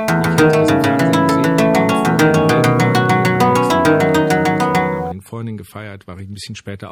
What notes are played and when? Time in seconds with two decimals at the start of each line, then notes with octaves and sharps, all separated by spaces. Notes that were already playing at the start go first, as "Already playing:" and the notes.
Already playing: A3
0.08 E2
0.24 E2
0.38 D#3
0.53 A3
0.68 C#3
0.84 C#3
0.99 E3
1.13 E4
1.29 A4
1.44 E3
1.58 A3
1.75 F#3
1.89 C#4
2.05 E2
2.19 D#3
2.34 C#4
2.49 B2
2.64 B2
2.80 F#3
2.95 F#4
3.09 F#3
3.25 F#3
3.40 B3
3.55 C#4
3.70 E4
3.85 D#3
4.00 F#3
4.14 D#4
4.30 F#3
4.45 F#3
4.60 B3
4.75 F#3